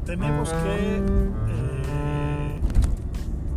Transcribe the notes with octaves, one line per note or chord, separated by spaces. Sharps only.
D3
E3
G3
A2
C3
D3